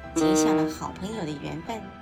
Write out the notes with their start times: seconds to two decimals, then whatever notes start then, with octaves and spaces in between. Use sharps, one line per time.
0.16 E3
0.20 D#3